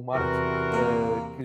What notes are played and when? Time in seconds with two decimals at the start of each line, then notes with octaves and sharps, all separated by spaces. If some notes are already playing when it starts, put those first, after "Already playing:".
0.14 E2 C3 E3 F#4 A#4
0.73 A#3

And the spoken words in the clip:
Marcos, uh, que